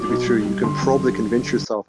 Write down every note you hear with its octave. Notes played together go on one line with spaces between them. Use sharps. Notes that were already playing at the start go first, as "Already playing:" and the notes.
Already playing: F#3 D6
B2
G3
G3
D3 C6
F#2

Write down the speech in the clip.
to be true, you can probably convince yourself